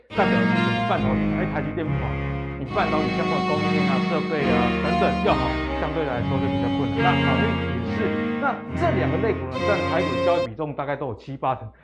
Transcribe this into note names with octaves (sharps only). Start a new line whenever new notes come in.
A#1 G#2 F#3 A#3 D#4
F4
G#1 G#2 D#3
C#2 C#3 F3
G#1 G#2 D#3 F#3 F#4
G#2 D#3 F#3
D#2 D#3 F#3 A#3 F4
F4
C2 C3 D#3 D#4
C#4
G#1 F#2 C#3
F2 C#3 F3 A#3
G#2 D#3 A#3
F2 C3 D#3
F#2 C#3 F3 C5
C5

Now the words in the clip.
代表是整个半导体嘛，哎，台积电不好。你半导体相关的供应链啊、设备啊等等要好，相对来说就比较困难。那航运也是，那这两个类股呢，占台股的交易比重大概都有七八成。